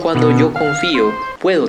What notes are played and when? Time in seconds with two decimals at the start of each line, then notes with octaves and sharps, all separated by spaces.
0.15 B2
0.56 F5
0.95 C5